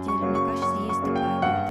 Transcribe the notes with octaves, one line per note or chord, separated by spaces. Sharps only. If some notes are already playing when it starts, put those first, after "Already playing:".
Already playing: F#2
C#6
C#3 F#3 A#3
C#6
F#2 C#6
C#6
C#3 F#3 A#3
G5
G2 F#5